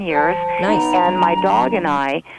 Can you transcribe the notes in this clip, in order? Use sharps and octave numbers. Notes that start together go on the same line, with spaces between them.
C5 A5
B3 D#4 A#5
D3 F#3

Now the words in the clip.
years. Nice. And my dog and I